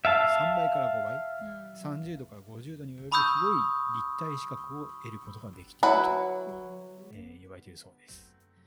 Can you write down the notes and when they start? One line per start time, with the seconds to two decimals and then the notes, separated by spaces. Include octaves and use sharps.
0.05 E5 F5 A5
3.12 A5 B5 C#6 D#6 E6 G6
5.83 F#3 E4 B4 F#5 B5